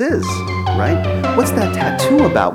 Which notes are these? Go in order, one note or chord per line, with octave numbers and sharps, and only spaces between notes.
F#2
C6
F#2 D6
F#2 C6
F#2 F#5
F#2 E5
F#2 D5
C4 E5
F#2 D5
F#2 E5
C3 G5
C3 C5
E2 C5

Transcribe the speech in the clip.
is, right? What's that tattoo about?